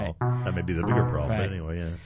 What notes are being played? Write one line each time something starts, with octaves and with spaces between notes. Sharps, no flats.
B2
G#2
B2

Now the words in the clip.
Right. That may be the bigger problem. But anyway, yeah.